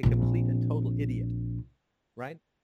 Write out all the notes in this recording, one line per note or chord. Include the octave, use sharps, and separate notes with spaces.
A#1 C4